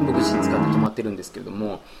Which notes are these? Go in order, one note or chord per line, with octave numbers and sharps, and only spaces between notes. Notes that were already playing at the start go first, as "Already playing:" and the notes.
Already playing: F#2 D#4
E3 G#3
F#2
D#2 A2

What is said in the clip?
僕自身使って泊まってるんですけれども